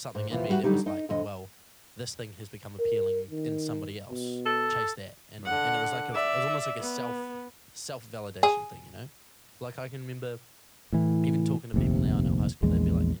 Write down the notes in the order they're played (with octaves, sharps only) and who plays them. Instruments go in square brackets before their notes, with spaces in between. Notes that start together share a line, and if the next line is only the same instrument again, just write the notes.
[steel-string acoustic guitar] G#2
D#2 C3 E3 F4
E2 G3 A3 F#4 F#5
D3 F#3 G3 A3 D#4 G4
D#4 D#5
F2 D3 D#5
[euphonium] A#4
D#3
B2
[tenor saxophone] A4
[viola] D3 F#5
D5 E5
B3
[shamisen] G#4
[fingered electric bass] A2 E3
F1 A#1 D#2 C3
A#1 E2 G#3